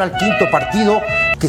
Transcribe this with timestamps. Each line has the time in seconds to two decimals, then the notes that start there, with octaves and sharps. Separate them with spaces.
0.13 F#5
0.21 E5
0.29 D#5
0.37 E5
0.45 D#5
0.50 E5
0.59 F#5
0.69 A5
0.77 F#5
0.87 E5
1.00 D#5
1.05 E5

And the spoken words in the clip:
al quinto partido que